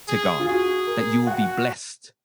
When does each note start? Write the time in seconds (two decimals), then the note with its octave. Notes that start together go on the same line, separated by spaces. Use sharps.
0.08 G#4
0.40 F4
0.48 F#4 G#4
0.87 A#4
1.27 F#4 F#5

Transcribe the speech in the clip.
to God, that you will be blessed